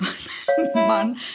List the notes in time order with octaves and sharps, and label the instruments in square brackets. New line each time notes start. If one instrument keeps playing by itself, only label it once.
[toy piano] C#5 F5
[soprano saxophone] E4